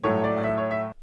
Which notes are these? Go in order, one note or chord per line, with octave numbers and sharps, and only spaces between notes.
A2 F#3 A3 C#5
D5
E5
C#5
E5